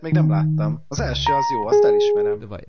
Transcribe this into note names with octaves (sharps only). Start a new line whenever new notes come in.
D#3
C#2
A#5
G#4